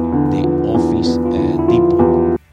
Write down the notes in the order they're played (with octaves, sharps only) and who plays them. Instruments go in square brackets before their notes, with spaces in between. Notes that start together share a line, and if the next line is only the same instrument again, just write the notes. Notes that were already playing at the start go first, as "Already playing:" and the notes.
Already playing: [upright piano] E2 F3 B3 [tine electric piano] E4 F4
[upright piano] D3
F3
E2
[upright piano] B3 [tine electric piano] D4
[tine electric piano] F4
[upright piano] D3 [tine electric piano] E4
[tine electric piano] E4
[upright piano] F3 [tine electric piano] F4
[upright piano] E2 [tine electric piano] G4